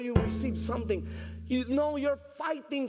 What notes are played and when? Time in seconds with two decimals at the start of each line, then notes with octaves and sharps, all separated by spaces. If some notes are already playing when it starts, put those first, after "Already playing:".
0.15 E2 A3